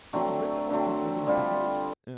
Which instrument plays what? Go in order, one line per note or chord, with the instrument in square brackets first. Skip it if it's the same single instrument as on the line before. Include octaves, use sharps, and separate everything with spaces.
[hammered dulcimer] D3 F#3 A3 C4
D3 F#3 A3 C4
D3 G3 C4 F4